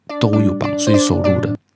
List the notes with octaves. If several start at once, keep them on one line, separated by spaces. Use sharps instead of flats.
D4 D5
A2 G3 D4 D5
D4 D5
C5
D4 D5
A#2 F#3 D4 D5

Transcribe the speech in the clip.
都有版税收入的，